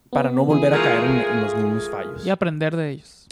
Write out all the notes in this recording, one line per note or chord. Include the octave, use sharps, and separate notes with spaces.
B3
E3 E4 G#4
G#3 A3 F4 A#4 F6 G#6